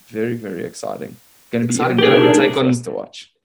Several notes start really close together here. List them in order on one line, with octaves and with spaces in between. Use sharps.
G4 G#4 D#4 A#4 D4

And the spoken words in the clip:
Very, very exciting. Going to be Exciting that I could take on- to watch.